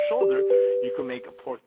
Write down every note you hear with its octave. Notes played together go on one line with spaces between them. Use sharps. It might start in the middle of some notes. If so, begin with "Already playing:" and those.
Already playing: D5
G4
B4